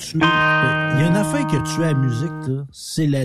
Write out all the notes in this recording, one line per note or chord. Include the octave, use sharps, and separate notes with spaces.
D#3 D#4 C6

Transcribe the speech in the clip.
que tu es. ben, Il y a une affaire que tu as à la musique, là, c'est la,